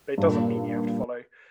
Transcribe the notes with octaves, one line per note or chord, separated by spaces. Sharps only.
G2
A#2